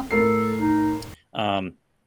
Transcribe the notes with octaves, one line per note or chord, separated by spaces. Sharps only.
A2 A4 A#4 C7
D#4